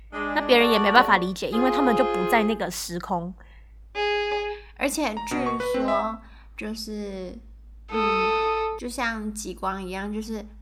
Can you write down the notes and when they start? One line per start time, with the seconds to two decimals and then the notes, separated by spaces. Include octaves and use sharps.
0.13 G#3 D4
0.58 F#4 G#4 A4 D5
1.53 F4 G#4 C5
3.96 G#4
5.17 A#5
5.31 B2
5.46 C#6
5.60 B4
5.74 C4
5.88 E5
7.91 A4 D#6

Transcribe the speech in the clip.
那别人也没办法理解，因为他们就不在那个时空。而且据说，就是，嗯，就像极光一样，就是